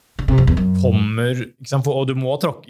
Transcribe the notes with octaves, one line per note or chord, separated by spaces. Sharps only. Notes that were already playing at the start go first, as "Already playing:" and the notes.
D3
C3
F2
E2
F#2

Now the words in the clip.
kommer sant, for, Og du må tråkke.